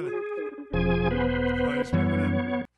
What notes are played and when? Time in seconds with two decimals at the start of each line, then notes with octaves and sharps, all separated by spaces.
0.06 G#4
0.73 E1 F3 G#4 G#5
1.11 B3 B4 C5
1.93 F#2 E3 G3 B3 C#5